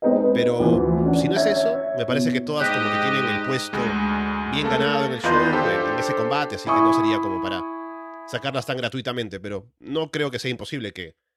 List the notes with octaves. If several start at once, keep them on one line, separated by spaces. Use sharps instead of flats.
G#3 C4 D#4 G#4 B4 D#5
B4
D2 E3 F3
C#4 D4 F#5
C#5 E5 G#6
B2
G#2 G4 D#5 F#6 G6 B6
D2 G#3
A3 A#3 A4 A5
E2 F4 B4 D#5 C6 G6
D4 G4 A4 C5
E4 G#5 C#6 D#6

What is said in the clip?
Pero si no es eso, me parece que todas como que tienen el puesto bien ganado en el show, en, en ese combate, así que no sería como para sacarlas tan gratuitamente, pero no creo que sea imposible que